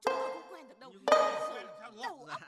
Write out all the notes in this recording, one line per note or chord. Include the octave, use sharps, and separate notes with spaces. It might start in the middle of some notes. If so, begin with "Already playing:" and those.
C5
D5 D#5